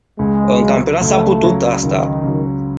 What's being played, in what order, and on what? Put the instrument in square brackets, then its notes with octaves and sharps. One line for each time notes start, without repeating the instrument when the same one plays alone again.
[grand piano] C#2 [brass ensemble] G#3
[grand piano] C#3 F#3
[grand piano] C#2 [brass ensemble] A3
[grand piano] C#3 F#3
[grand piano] C#2 [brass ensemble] D#3
[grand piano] C#3 F#3